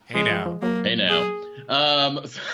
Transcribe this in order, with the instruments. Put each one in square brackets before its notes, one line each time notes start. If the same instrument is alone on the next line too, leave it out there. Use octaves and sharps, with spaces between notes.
[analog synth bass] F3 [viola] G#3
[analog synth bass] F3
F3
[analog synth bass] F#3 [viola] A#3
[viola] G#4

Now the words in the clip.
Hey now, Hey now. Um,